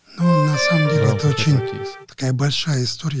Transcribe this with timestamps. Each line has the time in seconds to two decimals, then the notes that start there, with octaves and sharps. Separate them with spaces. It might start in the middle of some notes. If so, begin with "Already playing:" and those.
0.23 C5
0.56 D5
0.88 A#4
1.20 A4
1.54 G4